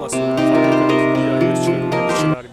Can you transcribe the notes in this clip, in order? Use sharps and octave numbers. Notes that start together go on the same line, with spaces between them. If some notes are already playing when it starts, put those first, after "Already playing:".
Already playing: G3 A#3
C3
C3 D#4 G4
F4 A#4
G3
G4 C5
C3 A#4 D#5
C3
F3
F3
A#3 A#4 D#5
G4 C5
D#3